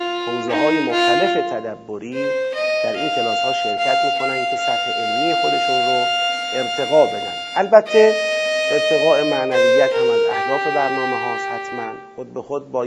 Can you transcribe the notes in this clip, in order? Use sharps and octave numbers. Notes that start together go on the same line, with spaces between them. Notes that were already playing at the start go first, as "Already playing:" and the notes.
Already playing: F4
D#4
F4
C5
D#5
F5
F5
F5
F5
D#5
C5
A#4
G4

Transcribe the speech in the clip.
حوزه های مختلف تدبری در این کلاس ها شرکت می‌کنن که سطح علمی خودشون رو ارتقا بدن. البته ارتقاء معنویت هم از اهداف برنامه هاست حتما. خود به خود با